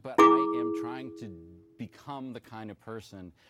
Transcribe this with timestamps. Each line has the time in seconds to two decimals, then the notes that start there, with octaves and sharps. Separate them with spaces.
0.18 E4 G#4 D6